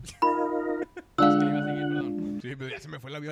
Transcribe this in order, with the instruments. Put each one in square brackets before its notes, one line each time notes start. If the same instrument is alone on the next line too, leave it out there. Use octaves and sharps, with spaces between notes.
[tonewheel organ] D#4 F4 A#4 [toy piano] B5
[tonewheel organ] D3 F#5 [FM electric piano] G#3 D4 F4 [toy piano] F5 E6